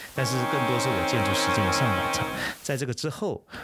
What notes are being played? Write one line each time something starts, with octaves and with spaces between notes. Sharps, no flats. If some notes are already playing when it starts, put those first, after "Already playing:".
D#3 C4 C#4